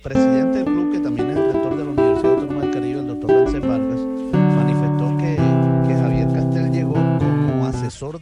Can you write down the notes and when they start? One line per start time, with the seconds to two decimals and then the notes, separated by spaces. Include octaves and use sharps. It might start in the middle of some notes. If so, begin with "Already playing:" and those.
0.15 A3 C4
0.67 B3 D4
1.19 D4 F#4
1.36 E4 G4
1.54 E4 G4
1.71 D4 F#4
1.98 E4 G4
2.16 F#4
2.24 E4 G4
2.37 D4 F#4
2.50 D4 F#4
2.63 D4 F#4
3.29 E4 G4
3.46 D4 F#4
3.63 A3 C4
4.33 D3 F#3
5.38 C3 E3
6.95 C3 E3
7.21 B2 D3
7.48 C3
7.74 B2